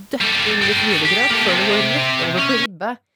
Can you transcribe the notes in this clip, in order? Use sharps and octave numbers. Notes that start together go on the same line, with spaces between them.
G3 A4
A4 G5
G4
A#3 A4
C3
C#4